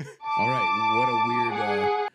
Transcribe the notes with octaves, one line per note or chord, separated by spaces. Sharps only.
A5 D6
G#4 F#5